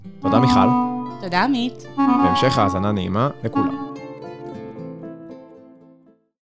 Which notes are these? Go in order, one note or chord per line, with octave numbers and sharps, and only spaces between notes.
C#4
B3
C#4
B3
C#4
C#4